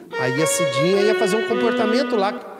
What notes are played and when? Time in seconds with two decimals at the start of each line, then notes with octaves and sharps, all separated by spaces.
0.12 A#4
0.40 C#5
0.96 F#4
1.53 B3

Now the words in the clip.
aí a Cidinha ia fazer um comportamento lá